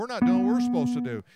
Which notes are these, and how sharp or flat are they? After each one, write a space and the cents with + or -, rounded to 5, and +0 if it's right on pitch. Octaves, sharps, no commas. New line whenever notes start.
B3 -20